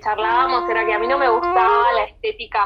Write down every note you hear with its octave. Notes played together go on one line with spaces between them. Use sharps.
F4
F4
F#4
G#4
C5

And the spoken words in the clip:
charlábamos era que a mí no me gustaba la estética